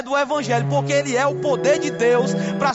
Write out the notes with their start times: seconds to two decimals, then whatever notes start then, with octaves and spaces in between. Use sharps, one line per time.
0.23 C#3
1.30 E3 F#4 G#6
2.17 G3